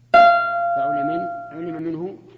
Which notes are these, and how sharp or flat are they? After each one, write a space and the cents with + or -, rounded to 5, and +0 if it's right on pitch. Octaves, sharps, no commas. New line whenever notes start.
F5 -20